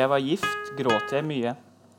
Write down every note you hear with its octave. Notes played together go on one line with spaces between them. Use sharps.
G#4
G#4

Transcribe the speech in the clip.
jeg var gift, gråt jeg mye.